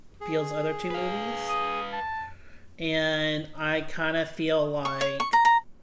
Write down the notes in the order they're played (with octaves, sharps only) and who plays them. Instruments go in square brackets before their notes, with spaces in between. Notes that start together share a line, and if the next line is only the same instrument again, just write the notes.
[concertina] G#4
[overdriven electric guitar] B4 F5
[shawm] D#6
A5
[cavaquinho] C#6
C#5
C#6
A#5
A#5